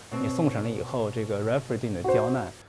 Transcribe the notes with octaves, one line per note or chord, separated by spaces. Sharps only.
B2 C4 C#5
F#4 C5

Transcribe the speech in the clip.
你送审了以后，这个 referee 对你的刁难，